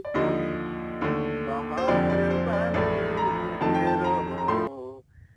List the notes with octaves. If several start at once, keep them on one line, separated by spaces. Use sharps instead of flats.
D5
D#2 D3 F3 D#5
D#2 D3 A3
C5
F1 F2 D3 D5
D5
C5
D5
A1 A2 A3 D5
A#5
F2 D#3 A3 A5
G5
A5
A#5
A#5
A2 F3 A3 C6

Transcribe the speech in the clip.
तुम बहार बन के रहो।